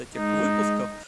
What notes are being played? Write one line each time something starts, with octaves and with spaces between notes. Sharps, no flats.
G#3 D#4